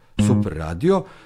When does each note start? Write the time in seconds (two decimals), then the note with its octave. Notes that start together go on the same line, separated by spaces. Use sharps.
0.19 G#2